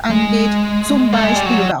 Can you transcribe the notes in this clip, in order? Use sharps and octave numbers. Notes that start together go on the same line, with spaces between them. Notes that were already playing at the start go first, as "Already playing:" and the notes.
G#3
A3
G#3
G3
F#3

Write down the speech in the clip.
angeht, zum Beispiel oder